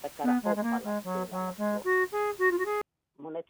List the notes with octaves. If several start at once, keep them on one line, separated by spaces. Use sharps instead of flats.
B3
G#3
G#3
A#3
G#3
F#3
F#3
G#3
F#4
G#4
F#4
F4
F#4
G#4